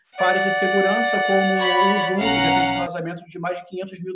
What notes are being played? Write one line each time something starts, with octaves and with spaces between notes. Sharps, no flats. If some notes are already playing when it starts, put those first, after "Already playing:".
D5 F#5
C#5 B5
B1 C#4 F5 F#5 A#5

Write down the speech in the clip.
falhas de segurança, como o Zoom, que já teve vazamento de mais de 500 mil